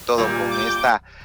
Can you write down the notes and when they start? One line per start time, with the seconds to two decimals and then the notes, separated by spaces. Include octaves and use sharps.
0.18 A#2 G3
0.50 D6 G6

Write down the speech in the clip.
todo con esta